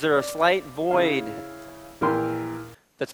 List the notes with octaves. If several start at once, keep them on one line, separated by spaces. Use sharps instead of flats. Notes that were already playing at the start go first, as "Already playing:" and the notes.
D5
C#3 E4 F5
A#1 E3 A#4 G5 C6